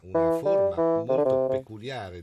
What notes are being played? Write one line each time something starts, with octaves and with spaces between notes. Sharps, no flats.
E3
G3
E3
C3
D3
C3
C3